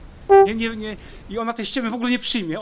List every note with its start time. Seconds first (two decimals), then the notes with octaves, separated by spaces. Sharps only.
0.30 G4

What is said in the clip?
Nie, nie, nie. I ona tej ściemy w ogóle nie przyjmie.